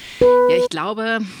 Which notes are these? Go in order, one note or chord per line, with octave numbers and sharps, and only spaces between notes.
B4